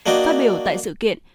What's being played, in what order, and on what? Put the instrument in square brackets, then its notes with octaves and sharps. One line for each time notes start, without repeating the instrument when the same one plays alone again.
[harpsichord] A#3 D4 F#4 D#5 G5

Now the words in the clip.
Phát biểu tại sự kiện,